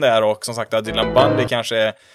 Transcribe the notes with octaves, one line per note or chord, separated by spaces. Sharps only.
A1 E3
B4
A2 A#3 D4 D#4 B4 C5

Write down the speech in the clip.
där och som sagt Dylan Bundy kanske